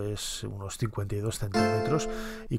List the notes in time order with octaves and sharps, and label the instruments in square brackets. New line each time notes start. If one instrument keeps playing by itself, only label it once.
[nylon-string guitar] A3 [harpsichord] F4 A4 C5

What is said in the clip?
es unos 52 centímetros. Y